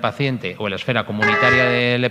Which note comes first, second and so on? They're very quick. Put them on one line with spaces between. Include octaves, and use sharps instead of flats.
G#4 D5 E5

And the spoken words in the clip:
paciente o en la esfera comunitaria del